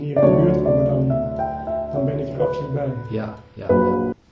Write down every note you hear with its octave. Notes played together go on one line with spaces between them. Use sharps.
D5
D2 D3 F#3 C#5
D5
E5
G5
E5
C#5
B4
A#1 A#2 F#3 B4